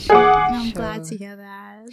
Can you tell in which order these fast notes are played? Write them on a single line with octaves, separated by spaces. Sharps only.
G#4 F#5 D6